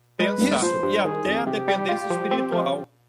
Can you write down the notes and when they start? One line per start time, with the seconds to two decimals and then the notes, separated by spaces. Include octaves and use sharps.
0.19 G#3 B4
0.41 G2
0.62 F3 C5
0.83 G2
1.04 D#3 G#4
1.25 F2
1.46 C3 G4
1.68 G3
1.89 F4
2.10 F3
2.31 C4
2.52 F3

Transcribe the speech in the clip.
pensar. Isso. E até a dependência espiritual.